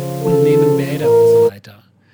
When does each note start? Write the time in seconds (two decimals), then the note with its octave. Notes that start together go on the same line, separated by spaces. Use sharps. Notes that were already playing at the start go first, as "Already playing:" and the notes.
Already playing: C#3 F3
0.20 A4
1.01 A2 E3 A#4